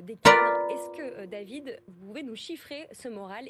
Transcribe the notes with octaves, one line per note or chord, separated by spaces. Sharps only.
F4 A#4 B4 D5 A#5